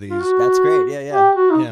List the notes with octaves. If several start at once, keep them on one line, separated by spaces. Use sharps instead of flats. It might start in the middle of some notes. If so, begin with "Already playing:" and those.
F4
F#4
G4
F#4
D#4